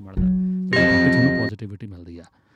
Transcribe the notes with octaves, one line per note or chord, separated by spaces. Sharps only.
F#3
F2 F3 G4 D#5 A#6